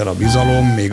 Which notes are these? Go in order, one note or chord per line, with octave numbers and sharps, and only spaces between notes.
D2 G5